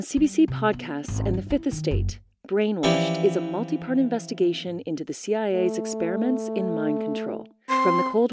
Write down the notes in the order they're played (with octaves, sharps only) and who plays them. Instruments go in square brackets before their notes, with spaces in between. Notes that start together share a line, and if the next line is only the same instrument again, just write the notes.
[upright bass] G3
C3
B3
G#1
G2
E4
D#3
F#1
[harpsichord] E3 F3 C#4 E4 G4 D5
[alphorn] A3
[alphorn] C4 [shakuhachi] C6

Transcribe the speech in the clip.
CBC Podcasts and The Fifth Estate, Brainwashed is a multi part investigation into the CIA's experiments in mind control. From the Cold